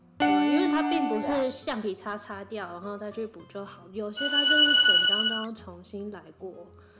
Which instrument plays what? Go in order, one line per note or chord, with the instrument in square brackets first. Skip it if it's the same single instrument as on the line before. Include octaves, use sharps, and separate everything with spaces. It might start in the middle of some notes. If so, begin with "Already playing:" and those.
[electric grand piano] D4 F#5
[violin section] F#6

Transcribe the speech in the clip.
对，因为它并不是橡皮擦擦掉，然后再去补就好。有些它就是整张都要重新来过，